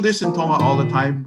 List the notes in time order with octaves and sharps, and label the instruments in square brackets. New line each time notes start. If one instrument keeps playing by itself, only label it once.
[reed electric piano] F3 A#3
D4
[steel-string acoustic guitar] A#2 [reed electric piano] D#3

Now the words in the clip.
this in Tonga all the time,